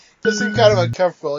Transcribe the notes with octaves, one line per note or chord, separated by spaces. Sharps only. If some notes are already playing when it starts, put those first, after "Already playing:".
G#3 F#6
G#3 F#6
A#2
A#2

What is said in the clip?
Does seem kind of uncomfortable.